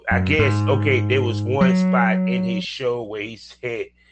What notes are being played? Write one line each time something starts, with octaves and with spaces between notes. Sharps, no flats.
F#2
G#2
F#3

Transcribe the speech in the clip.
I guess okay, there was one spot in his show where he said